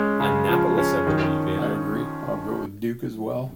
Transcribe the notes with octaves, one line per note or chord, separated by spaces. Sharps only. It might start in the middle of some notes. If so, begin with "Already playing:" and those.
Already playing: G#3 C#4
C#3
F3
C#4
D#3